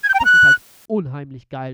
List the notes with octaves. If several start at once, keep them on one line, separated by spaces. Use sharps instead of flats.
G#6
G6
G5
A#5
F#6